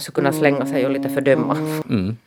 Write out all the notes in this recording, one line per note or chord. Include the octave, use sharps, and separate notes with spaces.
F3
D#3
C#3
D#3
C#3
D#3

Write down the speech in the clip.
skulle kunna slänga sig och lite fördöma. Mm.